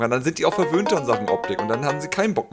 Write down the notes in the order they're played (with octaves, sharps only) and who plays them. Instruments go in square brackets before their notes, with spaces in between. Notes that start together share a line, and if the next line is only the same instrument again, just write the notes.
[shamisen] G#3
A#3
B3
D#4
C#4
B3
A#3
F#3
F3
G#3
F#3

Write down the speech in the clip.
kann, dann sind die auch verwöhnter in Sachen Optik und dann haben sie keinen Bock